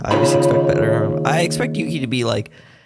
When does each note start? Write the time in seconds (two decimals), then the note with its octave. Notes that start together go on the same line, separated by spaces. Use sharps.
0.11 D#2 C#3 D#4 F4 B5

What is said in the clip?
I always expect better. I expect Yuki to be like,